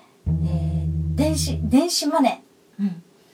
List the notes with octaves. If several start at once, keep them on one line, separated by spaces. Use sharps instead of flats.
E2 D#3 E3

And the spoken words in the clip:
えー電子電子マネー、うん、